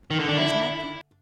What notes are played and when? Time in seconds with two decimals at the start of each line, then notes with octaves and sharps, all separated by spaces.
0.11 D#3
0.19 D3
0.28 D4
0.37 E4